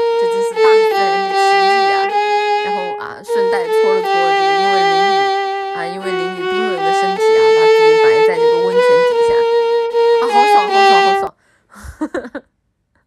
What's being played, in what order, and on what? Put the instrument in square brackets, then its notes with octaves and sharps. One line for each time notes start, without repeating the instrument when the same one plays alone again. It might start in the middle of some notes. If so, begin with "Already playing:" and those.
Already playing: [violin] A#4
A4
G4
G4
G#4
A#4
A4
G4
F#4
F#4
G4
A4
A#4
B4
A#4
A#4
G#4
G4